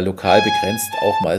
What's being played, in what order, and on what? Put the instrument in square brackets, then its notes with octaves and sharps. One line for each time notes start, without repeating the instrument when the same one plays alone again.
[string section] G#5
A5